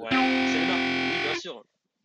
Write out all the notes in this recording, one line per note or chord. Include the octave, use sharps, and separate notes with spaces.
C4 F4 G4